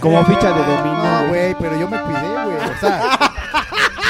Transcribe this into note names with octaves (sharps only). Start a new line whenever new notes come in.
F4 C#6
D6
C#6
D4 D6
C#6
D6
A5 C#6
F4
C#6
D4 G5 A#5
D4
D4
D4 F5 A5
F5 A5
D4
E5 G5
A#3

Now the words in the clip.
Como ficha de dominó, No, güey. güey, pero yo me cuidé, güey. O sea,